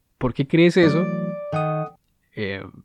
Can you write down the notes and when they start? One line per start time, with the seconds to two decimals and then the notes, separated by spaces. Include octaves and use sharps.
0.83 E3 F#3 A3 D5
1.52 D#3 A4 F#5 D#6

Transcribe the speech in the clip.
¿Por qué crees eso? Eh,